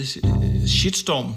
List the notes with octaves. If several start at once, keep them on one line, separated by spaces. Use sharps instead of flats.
B1 G2